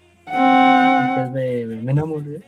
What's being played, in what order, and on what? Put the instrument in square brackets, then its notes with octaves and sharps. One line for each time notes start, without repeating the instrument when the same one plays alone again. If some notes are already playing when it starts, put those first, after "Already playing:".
[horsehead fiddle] C4 F#5